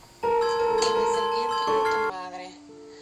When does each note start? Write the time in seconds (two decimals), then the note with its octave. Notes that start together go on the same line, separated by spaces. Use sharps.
0.23 A#4 A5
0.41 C6 E6 G#6
0.59 A#4 A5
0.70 A4
0.78 A#4 C6 E6 G#6
0.95 A#4 A5
1.14 C6 E6 G#6
1.32 A5
1.49 C6 E6 G#6
1.67 A4 C#6
1.85 F6 G#6 C7